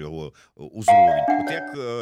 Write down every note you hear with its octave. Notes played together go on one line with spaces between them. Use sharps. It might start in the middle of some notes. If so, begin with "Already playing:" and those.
F5 G5 A#5
D5 E5
D4 F#5
C#5